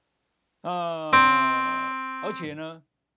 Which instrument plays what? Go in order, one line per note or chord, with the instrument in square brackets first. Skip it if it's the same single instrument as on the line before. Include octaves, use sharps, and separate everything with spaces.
[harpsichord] C4